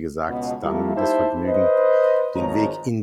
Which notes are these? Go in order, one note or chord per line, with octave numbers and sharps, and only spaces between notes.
C#2 B2
G3 A3 A#3 E4 F4 G4
D#4 E4 G4 C5 E5 A5
B4 C5 D#5
G#1 F3 G#3 C#5 A#5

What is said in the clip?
gesagt, dann das Vergnügen, den Weg in